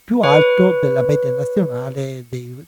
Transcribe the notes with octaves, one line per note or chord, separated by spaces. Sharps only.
B4 C#5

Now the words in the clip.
più alto della media nazionale dei,